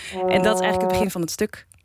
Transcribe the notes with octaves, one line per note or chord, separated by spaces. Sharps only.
F#3